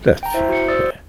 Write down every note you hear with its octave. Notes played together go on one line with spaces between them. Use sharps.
G5 A#5
E4 C5 E5
F#4 C#7
C5 D5 D#6 E6 A6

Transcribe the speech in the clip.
That's okay,